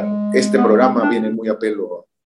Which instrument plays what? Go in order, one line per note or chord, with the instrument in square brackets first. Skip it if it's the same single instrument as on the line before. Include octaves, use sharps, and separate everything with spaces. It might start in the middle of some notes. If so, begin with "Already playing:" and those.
Already playing: [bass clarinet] G#3
[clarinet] B3
C4
D4